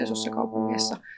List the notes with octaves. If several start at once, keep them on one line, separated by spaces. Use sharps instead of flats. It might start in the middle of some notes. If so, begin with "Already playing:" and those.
Already playing: A2
A2